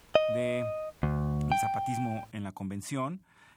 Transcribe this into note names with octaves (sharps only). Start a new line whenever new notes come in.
D#5
D2
G5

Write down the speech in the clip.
del zapatismo en la convención